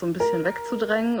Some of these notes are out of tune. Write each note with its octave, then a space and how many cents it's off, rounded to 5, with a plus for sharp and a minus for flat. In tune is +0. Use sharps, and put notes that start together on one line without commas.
A#4 +10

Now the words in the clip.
so ein bisschen wegzudrängen